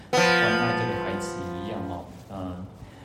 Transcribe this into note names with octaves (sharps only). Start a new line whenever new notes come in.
F3 B3